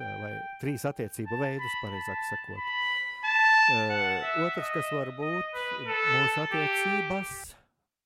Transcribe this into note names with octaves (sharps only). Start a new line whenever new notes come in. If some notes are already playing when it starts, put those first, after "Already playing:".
Already playing: G5
A5
B5
A5
B5
A5
F#5
E5
D#5
D#5
B4
A4
G4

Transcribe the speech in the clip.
eh, vai trīs attiecību veidus, pareizāk sakot. Otrs, kas var būt mūsu attiecības,